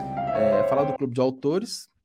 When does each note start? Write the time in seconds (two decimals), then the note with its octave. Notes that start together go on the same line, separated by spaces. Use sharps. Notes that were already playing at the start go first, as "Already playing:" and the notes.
Already playing: C#2 C3 G3 G5
0.17 F5
0.27 E5
0.35 C#5
0.52 C5
0.77 G5